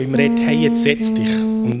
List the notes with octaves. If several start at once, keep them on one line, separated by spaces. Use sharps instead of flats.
A#3
A3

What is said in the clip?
ihm redet, hey, jetzt setz dich und